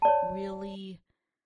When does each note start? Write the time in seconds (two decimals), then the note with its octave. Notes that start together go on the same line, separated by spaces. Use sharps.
0.02 A5
0.05 D5
0.08 C#5